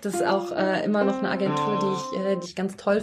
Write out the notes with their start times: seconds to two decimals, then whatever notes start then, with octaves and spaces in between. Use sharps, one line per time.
0.13 F4
0.57 D#4
1.01 C4
1.46 D3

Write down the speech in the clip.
Das ist auch äh, immer noch eine Agentur, die ich, äh, die ich ganz toll